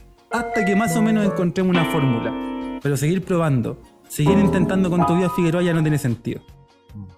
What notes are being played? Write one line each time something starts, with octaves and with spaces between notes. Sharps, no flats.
A#4 F5
F5 B6
E3 B4
A4 C#5 D5
C4 D4 E4 A4 A#4
E1 C#4 G4 B5
A#1
F5 G#5 B5 D#6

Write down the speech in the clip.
hasta que más o menos encontremos una fórmula. Pero seguir probando, seguir intentando con Tobías Figueroa ya no tiene sentido.